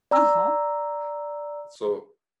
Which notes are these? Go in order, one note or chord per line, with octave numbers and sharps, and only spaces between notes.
D5 A#5 E6